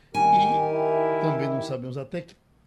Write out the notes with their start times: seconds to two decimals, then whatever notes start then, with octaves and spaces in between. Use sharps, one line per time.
0.15 D#3 G4 A#4 G#5
0.72 E4